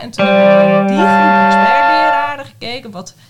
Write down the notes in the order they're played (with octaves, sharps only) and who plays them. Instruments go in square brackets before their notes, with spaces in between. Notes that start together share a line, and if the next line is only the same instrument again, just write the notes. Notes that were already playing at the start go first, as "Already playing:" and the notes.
[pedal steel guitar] G3 [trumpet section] C5 D5
[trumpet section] C#5 F5 A5